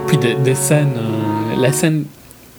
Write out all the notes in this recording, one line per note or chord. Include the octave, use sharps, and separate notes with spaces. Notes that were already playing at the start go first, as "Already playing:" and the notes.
Already playing: C#3 F#3 A3 F#4
C#3 F#3 A3
D#3 A#3 F4
D#4
D#4
F#4
D#3 A#3 D#5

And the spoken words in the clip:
Puis des, des scènes, la scène